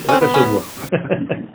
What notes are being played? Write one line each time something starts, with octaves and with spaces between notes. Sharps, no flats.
C#4
C4
B3
C#4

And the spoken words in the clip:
רק השבוע.